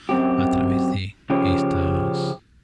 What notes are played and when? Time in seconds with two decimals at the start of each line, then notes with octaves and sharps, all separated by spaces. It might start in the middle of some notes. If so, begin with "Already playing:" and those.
0.09 F#2 C4 G4
1.30 C#3 F3 C#4 G4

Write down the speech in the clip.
a través de estas,